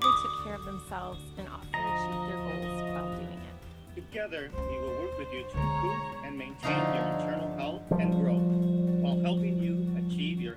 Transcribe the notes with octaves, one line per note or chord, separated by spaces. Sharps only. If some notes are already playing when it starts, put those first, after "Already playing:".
D6 D#6
F3 D#5 A#5
D#2 C#4 C5
D3 G#3 C#5 A#5
D3 F3 A3 D#4 F5 A#5
F3 G3